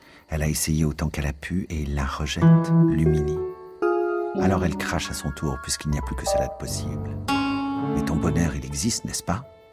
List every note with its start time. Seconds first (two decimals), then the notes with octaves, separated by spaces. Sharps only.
2.41 E3
3.06 F#4
3.82 F4 G#4 F5 G#5 D#6 F6
4.35 G3 C#4 D4 F#4
5.05 C#6 F6 G#6
5.89 B1 B5
6.26 D5 D#5 G5
6.64 G1 D2
7.28 G#1 C#4
7.76 D3 A3
8.20 A2